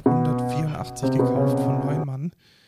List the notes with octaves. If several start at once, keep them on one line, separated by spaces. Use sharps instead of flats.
B2 B3
C3 C4
B2 B3
C#3 C#4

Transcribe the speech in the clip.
184 gekauft von Neumann,